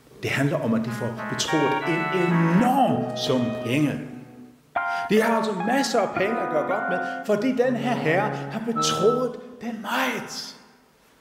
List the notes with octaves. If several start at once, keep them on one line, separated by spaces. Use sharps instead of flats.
G#3
G#3 A3
A#4 C#5 G5 A#5
D3 E5 F#5 E6
F#3 A3 C#4 D#4 E4
B2 A3 D#5
F5 G5 A#5 C6 F6
D5
G#5
B3 C4 D#4 F4
C4 F5 F#5
C#3
D#3 E6